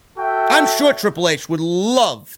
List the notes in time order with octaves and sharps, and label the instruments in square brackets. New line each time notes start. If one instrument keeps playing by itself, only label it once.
[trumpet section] F#4 A4 E5 G5